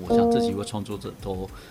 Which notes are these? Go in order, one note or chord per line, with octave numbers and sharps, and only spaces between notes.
A#3